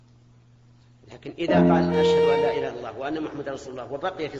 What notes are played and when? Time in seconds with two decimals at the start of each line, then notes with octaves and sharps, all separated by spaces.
1.48 F2 D#4
1.92 A#4